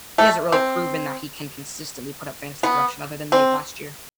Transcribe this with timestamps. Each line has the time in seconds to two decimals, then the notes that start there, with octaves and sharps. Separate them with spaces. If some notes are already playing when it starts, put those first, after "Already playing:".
0.18 A3
0.52 C4
2.63 B3
3.32 C4